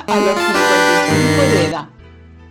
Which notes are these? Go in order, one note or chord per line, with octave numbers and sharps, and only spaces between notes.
G#3
F4 A5
D4 G4 B4
G2 D#3 C7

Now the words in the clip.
a los 55 de edad.